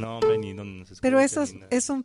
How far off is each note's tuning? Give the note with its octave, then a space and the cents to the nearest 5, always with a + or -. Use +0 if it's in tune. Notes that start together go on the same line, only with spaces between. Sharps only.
A4 -10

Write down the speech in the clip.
nombre ni dónde nos Pero eso es, es, un